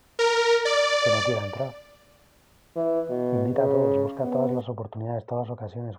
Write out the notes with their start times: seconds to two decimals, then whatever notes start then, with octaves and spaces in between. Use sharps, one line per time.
0.19 A#4
0.65 D5
2.76 E3
3.10 B2
3.54 C#3
4.22 B3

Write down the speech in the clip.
que no quiera entrar. Invita a todos, busca todas las oportunidades, todas las ocasiones.